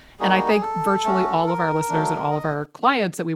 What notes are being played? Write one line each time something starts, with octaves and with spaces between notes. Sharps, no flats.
G3 A#3 D#4 F#4 G#4
G#4
G#4
A4
A3 C#4 F#4
A#4
F#3 A3 D4
D#5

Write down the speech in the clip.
And I think virtually all of our listeners and all of our clients that we